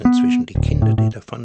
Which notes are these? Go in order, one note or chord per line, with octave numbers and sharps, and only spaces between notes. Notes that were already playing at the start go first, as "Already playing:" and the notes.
B3
D1
A2
A2